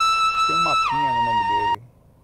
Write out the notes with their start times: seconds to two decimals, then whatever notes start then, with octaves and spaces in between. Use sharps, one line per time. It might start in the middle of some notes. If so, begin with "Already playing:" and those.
Already playing: E6
0.36 E6
0.89 A#5